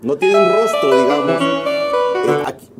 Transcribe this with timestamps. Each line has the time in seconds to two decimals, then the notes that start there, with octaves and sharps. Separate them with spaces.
0.22 G#5
0.34 E5
0.73 D5
0.92 B4
1.10 D4
1.27 E3
1.40 C#4
1.66 D5
1.93 B4
2.15 F#4
2.28 D3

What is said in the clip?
No tiene un rostro, digamos, eh, a,